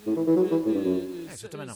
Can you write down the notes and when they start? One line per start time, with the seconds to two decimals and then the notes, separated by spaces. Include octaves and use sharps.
0.07 A2
0.16 E3
0.27 E3
0.36 F#3
0.51 E3
0.66 A2
0.75 G2
0.85 F#2